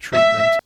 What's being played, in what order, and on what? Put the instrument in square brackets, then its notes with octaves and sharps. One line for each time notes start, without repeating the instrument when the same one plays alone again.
[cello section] E5